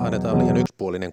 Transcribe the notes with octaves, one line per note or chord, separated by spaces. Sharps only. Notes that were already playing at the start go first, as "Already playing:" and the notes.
Already playing: E2 B2 F#3
E2 B2 F#3